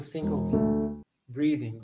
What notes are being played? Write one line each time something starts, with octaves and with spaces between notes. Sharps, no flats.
E1
D2 D3 A3